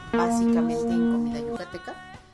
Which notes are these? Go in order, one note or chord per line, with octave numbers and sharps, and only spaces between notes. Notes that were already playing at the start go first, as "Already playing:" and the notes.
A#3